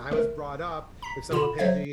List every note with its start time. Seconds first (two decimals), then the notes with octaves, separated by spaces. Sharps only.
0.10 G#1 A3 A#4
1.02 A#5 B6
1.31 B2 D3 F4 B5 E7
1.58 F#3 C5 C#5 E5 G#6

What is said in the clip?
I was brought up if someone pays you, you